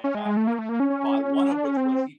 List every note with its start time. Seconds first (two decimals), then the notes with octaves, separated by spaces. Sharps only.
0.04 C#4
0.15 G#3
0.25 G#3
0.37 A3
0.47 A#3
0.59 A3
0.69 A#3
0.80 C#4
0.90 C#4
1.52 D4
1.65 C#4
1.77 C4